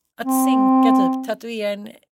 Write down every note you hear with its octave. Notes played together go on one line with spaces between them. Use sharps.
C4